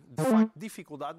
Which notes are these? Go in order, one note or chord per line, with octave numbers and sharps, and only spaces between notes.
D#3
C4
A3